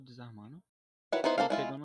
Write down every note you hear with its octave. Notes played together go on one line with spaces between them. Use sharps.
D#3 E4 F#4 B4 C#5
B3 D#4 E4 C5
A#3 A4 C5 F5
G#3 E4 F4